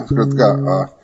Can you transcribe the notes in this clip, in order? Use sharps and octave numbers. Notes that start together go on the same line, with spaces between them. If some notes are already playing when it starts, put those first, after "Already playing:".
C#3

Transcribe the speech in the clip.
skratka, a,